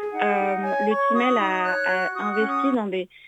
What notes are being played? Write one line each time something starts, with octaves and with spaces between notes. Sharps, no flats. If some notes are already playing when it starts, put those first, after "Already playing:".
Already playing: G#4
D#4 F#5
D#4
C#5 G#5
C#5 C#6
F#4 D#6
D#4
C#5 F#6
F#4
F#4 D#6
F#6
C#4
D#6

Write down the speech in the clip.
euh, le TIMEL a, investi dans des,